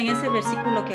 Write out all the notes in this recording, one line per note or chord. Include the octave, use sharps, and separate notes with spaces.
C#3 E6
C#3 C#6
A#3 A#5
G#5
C4 A#5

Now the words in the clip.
en ese versículo que